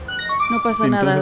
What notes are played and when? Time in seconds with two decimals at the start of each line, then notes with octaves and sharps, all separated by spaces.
0.08 F#6
0.19 A#6
0.29 C#6
0.40 D6